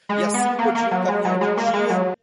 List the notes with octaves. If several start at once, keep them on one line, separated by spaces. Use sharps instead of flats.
G#3
B3
A#3
A#3
F#3
G#3
F#3
G#3
A#3
G#3
F#3